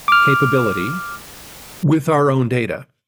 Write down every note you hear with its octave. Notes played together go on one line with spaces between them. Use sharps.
D6 F6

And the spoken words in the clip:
capability with our own data.